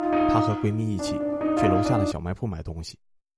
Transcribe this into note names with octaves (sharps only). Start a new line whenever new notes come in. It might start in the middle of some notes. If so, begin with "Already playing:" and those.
Already playing: D#4 F4
D#4
D4
D4
D4
D#4
F4
D#4
D4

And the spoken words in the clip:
她和闺蜜一起去楼下的小卖铺买东西，